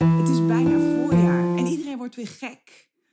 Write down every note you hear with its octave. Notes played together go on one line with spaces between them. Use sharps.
E3
D4
F3